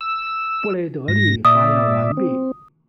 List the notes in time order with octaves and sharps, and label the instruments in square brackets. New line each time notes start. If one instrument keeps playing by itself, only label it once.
[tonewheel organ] E6
G#2 A#6
[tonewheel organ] A#2 D5 E5 [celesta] D#6
[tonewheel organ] C4